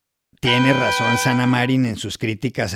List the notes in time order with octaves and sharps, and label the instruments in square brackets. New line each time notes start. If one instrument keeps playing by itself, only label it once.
[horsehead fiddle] B4 G5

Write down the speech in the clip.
¿Tiene razón Sana Marín en sus críticas